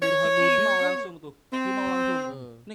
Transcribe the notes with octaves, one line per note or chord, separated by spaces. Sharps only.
C#5
C4